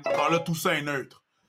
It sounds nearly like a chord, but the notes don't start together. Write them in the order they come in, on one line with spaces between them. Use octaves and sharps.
E5 C#5 F5 G#5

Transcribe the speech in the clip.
Encore là, tout ça est neutre.